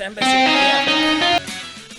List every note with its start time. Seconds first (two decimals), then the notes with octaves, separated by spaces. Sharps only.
0.22 C4
0.46 D#4
0.55 C#4
0.88 D#4
1.22 F4